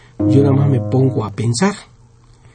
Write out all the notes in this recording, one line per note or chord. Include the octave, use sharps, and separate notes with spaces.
G#2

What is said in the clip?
Yo nada más me pongo a pensar